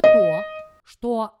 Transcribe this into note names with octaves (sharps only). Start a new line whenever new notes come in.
D#5